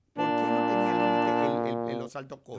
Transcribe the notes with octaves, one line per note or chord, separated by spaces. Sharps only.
A#2 D4